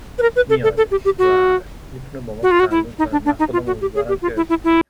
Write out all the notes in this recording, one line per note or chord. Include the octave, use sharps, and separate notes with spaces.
B4
A#4
B4
A4
A4
A4
G4
G4
F#4
F#4
F4
F#4
E4
D#4
D4
D4
D#4
F4
F#4
G4
G#4
G4
F4
E4
E4
E4